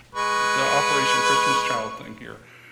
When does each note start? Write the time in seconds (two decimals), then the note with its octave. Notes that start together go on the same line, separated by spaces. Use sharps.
0.15 G#3 B4 C#6